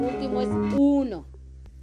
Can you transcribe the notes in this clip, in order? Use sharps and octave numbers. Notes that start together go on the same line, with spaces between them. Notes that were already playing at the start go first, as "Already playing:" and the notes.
Already playing: C#3 C#4 F#5
G#3
G#3
G#2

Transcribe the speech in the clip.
último es uno.